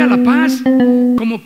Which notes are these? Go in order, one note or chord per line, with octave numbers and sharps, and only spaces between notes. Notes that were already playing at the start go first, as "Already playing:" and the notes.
Already playing: B3
C4
C4
B3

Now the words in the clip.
a la paz, como